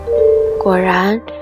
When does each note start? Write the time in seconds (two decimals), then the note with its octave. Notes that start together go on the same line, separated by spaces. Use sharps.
0.07 A#4
0.12 D5
0.18 A4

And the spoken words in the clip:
果然，